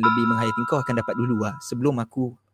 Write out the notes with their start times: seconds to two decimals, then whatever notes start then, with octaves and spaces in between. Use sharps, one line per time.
0.03 B5 E6 F6